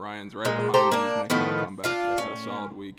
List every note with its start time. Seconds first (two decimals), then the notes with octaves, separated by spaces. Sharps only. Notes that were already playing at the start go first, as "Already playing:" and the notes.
0.45 A#2 G#3
0.74 G4 A4 C5 A#5
0.92 A#3 D4
1.30 A2 D#3 F3 B3
1.84 D4 F4 F5
2.18 C#4